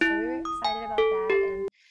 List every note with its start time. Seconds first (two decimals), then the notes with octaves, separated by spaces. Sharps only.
0.01 E4
0.45 D#6
0.65 G#5
0.98 A4
1.30 G4